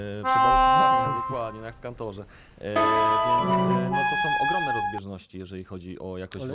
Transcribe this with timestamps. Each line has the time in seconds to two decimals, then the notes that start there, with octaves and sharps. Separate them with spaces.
0.25 C4
2.76 E4 A4 D#5 A5 B5
3.38 C3 F#3 D5
3.92 G#5